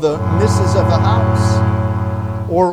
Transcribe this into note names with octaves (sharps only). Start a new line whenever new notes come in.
F#2 A2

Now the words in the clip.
the misses of the house, or